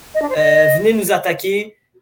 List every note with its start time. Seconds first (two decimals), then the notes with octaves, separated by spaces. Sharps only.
0.15 D#5
0.22 D4
0.30 C5
0.37 D#5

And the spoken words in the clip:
euh, venez nous attaquer.